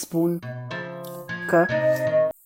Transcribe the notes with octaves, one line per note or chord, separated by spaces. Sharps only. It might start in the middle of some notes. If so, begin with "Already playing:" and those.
B2
C#3 F3 E5
F3 G#6
C3 D4 D#4 D#5
D#3